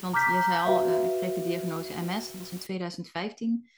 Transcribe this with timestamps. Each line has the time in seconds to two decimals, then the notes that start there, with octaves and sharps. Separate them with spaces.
0.13 A#5 D6 F6 G6 B6
0.66 F#4 B4 E5 F5